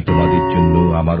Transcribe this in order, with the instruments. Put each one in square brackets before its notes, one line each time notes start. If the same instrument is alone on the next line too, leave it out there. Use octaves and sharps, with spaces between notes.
[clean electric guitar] C#3 [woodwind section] F#4 [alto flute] A#5